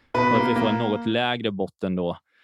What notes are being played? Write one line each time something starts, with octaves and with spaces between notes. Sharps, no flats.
B2 B4
A#3
A#3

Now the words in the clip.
och att vi får en något lägre botten då